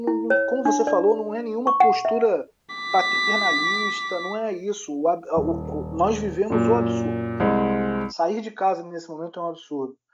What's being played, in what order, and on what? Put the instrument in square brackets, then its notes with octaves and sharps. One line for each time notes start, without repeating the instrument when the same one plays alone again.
[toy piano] E4
C#5
D4
D5
C#6
F#5
E5
[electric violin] D6 B6
[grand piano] D#1
F#2 A#2
C2 G#3 C5